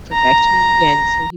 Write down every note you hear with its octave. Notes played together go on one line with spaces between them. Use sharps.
A#5